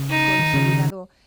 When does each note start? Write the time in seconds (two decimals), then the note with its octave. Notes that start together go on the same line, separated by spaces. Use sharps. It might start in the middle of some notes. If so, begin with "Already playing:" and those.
Already playing: C#3
0.10 D#4
0.39 D#3
0.54 C#3
0.69 D#3